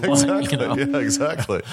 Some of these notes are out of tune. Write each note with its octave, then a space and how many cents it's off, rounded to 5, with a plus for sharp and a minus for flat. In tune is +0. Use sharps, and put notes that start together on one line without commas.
C#4 +25